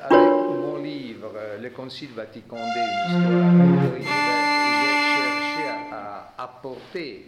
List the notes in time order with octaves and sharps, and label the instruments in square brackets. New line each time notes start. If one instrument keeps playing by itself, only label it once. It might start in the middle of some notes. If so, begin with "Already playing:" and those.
[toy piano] D4 F4 F#4 A#4 B4 C#5
[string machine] F5
F3
C#3
[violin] D4 C7